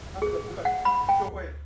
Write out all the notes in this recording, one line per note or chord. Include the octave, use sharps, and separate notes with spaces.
G#4
F#5
B5
G5